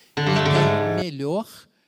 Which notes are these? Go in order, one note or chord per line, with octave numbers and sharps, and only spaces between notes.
D3
G2
A3
D3
G#2